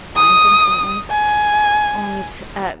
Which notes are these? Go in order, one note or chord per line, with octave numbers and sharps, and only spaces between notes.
D#6
G#5